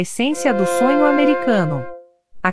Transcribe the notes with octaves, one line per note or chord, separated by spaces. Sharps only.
F4 C5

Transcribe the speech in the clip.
essência do sonho americano. A